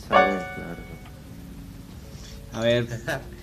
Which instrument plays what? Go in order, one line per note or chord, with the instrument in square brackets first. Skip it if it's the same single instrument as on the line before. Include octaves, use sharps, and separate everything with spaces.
[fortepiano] C#5 D5 F#5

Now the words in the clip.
saber? Claro. A ver,